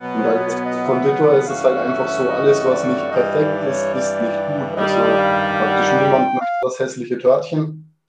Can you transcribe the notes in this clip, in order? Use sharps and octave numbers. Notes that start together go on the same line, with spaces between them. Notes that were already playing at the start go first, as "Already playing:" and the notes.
Already playing: B2 F#3 B3
C5
C#5
D#5
E5
F#5
F#5
G2 E3 A3 C#4 F#4 F5
E5
D#5
D5
G2 E3 G3 D#5
D5
C#5
D5
G2 D#3 G3 D#5
F5
F5
F#5
G5
F5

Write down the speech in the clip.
Und als Konditor ist es halt einfach so, alles, was nicht perfekt ist, ist nicht gut. Also mhm. praktisch niemand möchte das hässliche Törtchen.